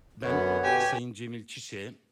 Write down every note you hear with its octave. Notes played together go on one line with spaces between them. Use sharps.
F#2 D3 B3 C#5
B2 G4 G#5